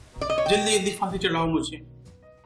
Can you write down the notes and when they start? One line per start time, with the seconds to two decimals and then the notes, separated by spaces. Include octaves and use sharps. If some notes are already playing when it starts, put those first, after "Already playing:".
0.21 D5
0.30 D#5
0.38 C#5
0.46 G5